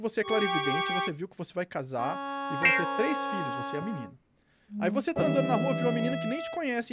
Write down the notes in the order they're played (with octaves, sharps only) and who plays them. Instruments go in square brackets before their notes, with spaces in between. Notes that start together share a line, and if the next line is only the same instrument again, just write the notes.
[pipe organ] G4 C#6
[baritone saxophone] C#4
[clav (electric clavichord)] A#4 C5
[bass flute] G#3
[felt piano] D#3 G3 C#4 [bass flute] E3 [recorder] E5